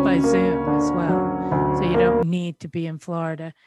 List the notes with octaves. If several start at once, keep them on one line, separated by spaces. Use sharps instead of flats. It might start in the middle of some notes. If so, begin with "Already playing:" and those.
Already playing: D2 C#4
A#3
D3
F#3
D2
A#3